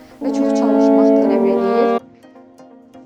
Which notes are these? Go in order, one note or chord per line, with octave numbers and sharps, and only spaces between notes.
A3 C#4
G3 A#3
G3 A#3